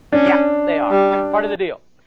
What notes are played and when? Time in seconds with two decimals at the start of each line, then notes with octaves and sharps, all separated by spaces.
0.13 C#4 D4
0.90 G3